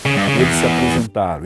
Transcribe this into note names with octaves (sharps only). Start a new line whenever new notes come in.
C#3
G2
C#3
E2